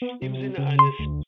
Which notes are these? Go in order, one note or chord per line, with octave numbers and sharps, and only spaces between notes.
B3
C3
C#3
C6
D2